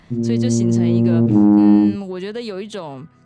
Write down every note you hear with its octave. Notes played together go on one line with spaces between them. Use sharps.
A#2
G#2